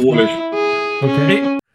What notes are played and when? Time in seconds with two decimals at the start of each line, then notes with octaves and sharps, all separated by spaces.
0.11 E4
0.54 G#4
1.06 C#4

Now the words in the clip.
Symbolisch. Okay.